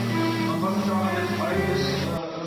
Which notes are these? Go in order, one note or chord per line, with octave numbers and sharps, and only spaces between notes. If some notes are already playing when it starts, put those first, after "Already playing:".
Already playing: A#2 G3
E4
G#2 G3
F4
F2 C#3 G3 G4